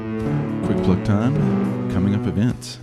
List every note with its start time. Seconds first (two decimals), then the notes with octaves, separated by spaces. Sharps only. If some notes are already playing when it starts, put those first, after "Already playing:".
Already playing: A2
0.26 D3
0.63 A2 F#3
1.36 G#3
1.40 B2 G3